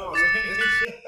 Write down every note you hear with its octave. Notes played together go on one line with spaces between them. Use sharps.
D6 A6 C#7
F#6 B6 F#7